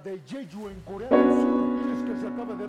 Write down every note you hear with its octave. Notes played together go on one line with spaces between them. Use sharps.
B3 C#4 D4 F#4 B4 C#5